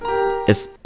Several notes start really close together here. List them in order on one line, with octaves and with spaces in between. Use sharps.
A#4 A#5 G4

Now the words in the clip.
es